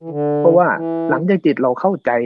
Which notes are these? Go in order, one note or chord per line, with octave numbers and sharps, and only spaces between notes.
E3
D3
E3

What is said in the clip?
เพราะว่าหลังจากจิตเราเข้าใจ